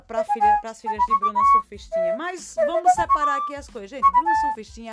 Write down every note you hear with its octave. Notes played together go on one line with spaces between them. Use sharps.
E5
G#5
G#5
A5
B5
C#6
D6
B5
C#6
E5
E5
D5
E5
F#5
A5
C#6
D6
C#6
B5
A5